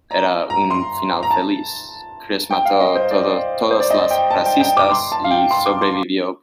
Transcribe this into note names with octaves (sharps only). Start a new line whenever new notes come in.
A#5
A#5
C6
A#5
A5
G5
F5
D#5
C5
D5
C5
D5
D#5
G5
A5
G5
G5
D6
C6
A5
F5
G5
C6
D6
C6